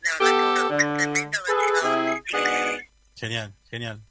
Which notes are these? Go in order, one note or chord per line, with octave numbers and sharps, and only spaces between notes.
B3 G4 A4
D3
G#4 A4 B4
C3 E4 G#4
G#2 B2 B3 D4 G#4 F#5